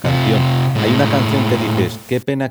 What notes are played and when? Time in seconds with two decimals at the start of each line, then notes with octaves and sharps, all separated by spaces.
0.05 C3 F4
0.75 A2 G#3